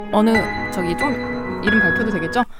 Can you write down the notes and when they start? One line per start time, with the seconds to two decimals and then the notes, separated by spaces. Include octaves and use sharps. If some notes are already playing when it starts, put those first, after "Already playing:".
Already playing: G#3 G#4
0.12 D#4
0.34 G#4 B6
0.57 B2
0.79 B2
1.01 B3 B6
1.23 F#1
1.45 F#3
1.67 B3 G#6
1.90 F#3
2.11 B3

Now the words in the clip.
어느 저기 좀 이름 밝혀도 되겠죠?